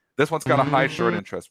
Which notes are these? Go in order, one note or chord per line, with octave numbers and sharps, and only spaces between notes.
C3
C#3
D3
D#3
F3